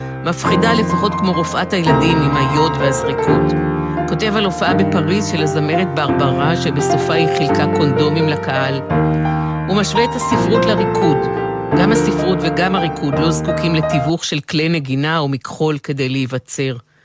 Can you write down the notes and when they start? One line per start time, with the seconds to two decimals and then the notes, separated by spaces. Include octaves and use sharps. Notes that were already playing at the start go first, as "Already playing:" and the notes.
Already playing: C2 C3
0.45 F2 D#3 C6
0.67 C6
0.90 C6
1.12 C6
1.33 C6
1.86 D2 C3 D#3 A#5
2.09 A#5
2.33 C6
2.50 C6
2.57 A#5
2.80 C5
3.04 A#4
3.18 A4
3.27 D#2 D3 F3 G4
3.97 F4
4.67 G2 D#3
5.39 G4
5.73 F4
6.08 F2 C3 F3
6.79 G4
6.90 F4
7.00 G4
7.15 G4
7.49 G2 F3 A4
7.73 A4
7.96 A#4
8.19 A#4
8.55 D#5
8.90 D#2 D#3 F5
9.25 G5
9.95 A#5
10.21 C6
10.31 C2 A#2 F3 A#5
10.55 C5
10.78 A4
10.95 A4
11.02 G4
11.37 G4
11.71 D2 D3 F3 A4
11.95 A#4
12.19 D#5
12.42 F5
12.78 G5
13.12 D#2 D#3 D#5
13.48 D#5
13.83 D#5
13.91 F5